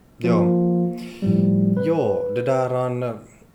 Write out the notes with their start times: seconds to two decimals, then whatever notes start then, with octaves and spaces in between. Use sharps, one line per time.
0.24 F3 A#3 F4
1.22 A2 F3 G3
1.77 B4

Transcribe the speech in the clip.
Ja. Ja, det där...